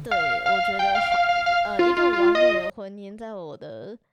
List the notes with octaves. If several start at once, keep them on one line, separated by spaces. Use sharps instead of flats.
F5
F5
G5
F5
F5
F5
F5
F4
F4
F4
D#5